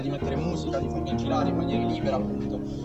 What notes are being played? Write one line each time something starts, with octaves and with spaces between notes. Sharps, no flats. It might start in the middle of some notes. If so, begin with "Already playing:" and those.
F4
D#2
A#3
D#3
F4
D#2
F4
A#2
C#4
F3
F4
A#2
D#4
C#2
G#3
C#3
D#4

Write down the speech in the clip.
di mettere musica, di farla girare in maniera libera, appunto.